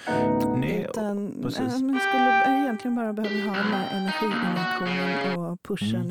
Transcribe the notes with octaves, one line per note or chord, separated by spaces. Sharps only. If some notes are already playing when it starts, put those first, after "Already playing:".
A1 D2 A3 B3 D#4 F#5
G4 G5
G4
B1
G5
D#4
D#2
F#4
C#3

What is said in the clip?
Nej, Utan äh, men skulle egentligen bara behöver ha den här energiinjektionen och pushen Mm.